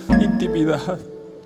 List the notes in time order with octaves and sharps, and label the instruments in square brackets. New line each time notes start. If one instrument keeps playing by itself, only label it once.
[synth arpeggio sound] G#1 F#3 G#3 A#3 G#6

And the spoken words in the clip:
intimidad.